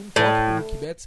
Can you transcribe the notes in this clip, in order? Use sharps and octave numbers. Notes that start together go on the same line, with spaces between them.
A2